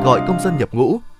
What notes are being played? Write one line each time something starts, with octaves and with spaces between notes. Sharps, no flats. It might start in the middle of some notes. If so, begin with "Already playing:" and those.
Already playing: C3 G3 D4 F4 F5
D#5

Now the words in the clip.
gọi công dân nhập ngũ.